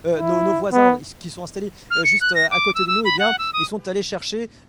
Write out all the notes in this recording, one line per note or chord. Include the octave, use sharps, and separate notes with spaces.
E4
B3
F6
C#7
F#6
A#6
D6
E6
E6
B5
F#5
E6
D#6